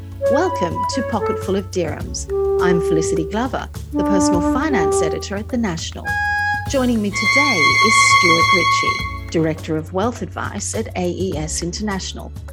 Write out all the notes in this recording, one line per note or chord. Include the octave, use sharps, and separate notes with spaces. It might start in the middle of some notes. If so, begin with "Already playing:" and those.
C#5
B5
B5
C#5
A4
G4
D4
G4
G#5
C#6 C7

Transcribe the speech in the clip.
Welcome to Pocketful of Dirhams. I'm Felicity Glover, the personal finance editor at The National. Joining me today is Stuart Ritchie, Director of Wealth Advice at AES International,